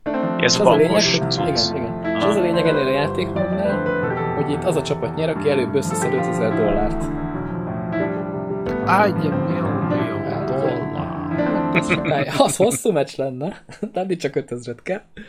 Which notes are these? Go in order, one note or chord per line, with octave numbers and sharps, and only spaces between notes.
A3 D4
C4
F3 D4
F3
C3
D4
F3 E4
F3
C3
C2
F2 F4
A3
A3
F2
A3 E4
D3 D4
A3
D2 C5
B4
G3 C5
G3
G1
E3
F2 D5
A3 D5
B4
D3 C5
F2 B4
B2 A4
G4
E2 A4
B2
E2
C3
E2
E2
E2
G2
A3
G2
F3
A4
D3 G4
F3 F4
F3
D2 E4
A3
E2
D3
E2
B1
F3
A2
F3
E4
G3 D4
G3
C3
G3
A3 B3
A1
G2
F3
A1 C4
G2
A1
F3
D4
G3 E4
D3
D2
G3
D3 E4
D3
F2
D3
F3 E4
D4
A3 C4
D4
F3
A3
D3 D4